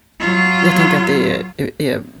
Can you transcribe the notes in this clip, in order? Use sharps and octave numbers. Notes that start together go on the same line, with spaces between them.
F#3 F4